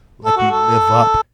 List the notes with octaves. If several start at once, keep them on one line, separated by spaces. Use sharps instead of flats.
A4
F#4
A4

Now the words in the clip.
like we live up